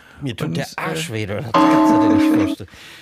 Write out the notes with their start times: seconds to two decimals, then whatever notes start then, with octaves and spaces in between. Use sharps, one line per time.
1.54 C#4 D#4 C#5 E5 A5 C6